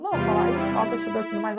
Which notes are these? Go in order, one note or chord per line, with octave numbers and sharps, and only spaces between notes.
E2 C3 G3 F4
E4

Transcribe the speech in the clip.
Não, falar aí, fala torcedor tudo mais.